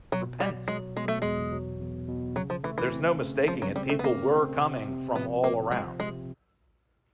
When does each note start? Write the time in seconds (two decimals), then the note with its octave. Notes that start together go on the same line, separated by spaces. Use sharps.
0.12 B2 F#3
0.40 F#3 G3
0.68 F#3 G#3
0.97 B2 G#3
1.08 A3
1.22 E2 G#3
1.52 F#3
1.80 E2
2.08 B2
2.36 C#3 F#3
2.50 F3
2.64 E3 A3
2.78 E3
2.92 C4
3.20 C#3
3.47 C#3 F3
3.62 F#3
3.76 G3 C4
3.89 A3
3.99 B3
4.04 C#3 A#3
4.31 C4
4.60 C3
4.88 C3
5.15 F3 B3
5.43 F3 A#3
5.71 F3 G#3
5.99 C3 G#3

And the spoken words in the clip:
Repent. There's no mistaking it. People were coming from all around.